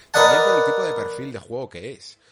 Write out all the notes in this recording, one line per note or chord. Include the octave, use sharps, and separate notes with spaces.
A#4 B4 D5 D#5 F#5 A5